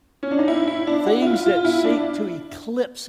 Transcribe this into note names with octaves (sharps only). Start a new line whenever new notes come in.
C#4
D4
D#4
E4
E4
D4
F#4
E4
F4
F4
E4
D4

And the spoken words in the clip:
Things that seek to eclipse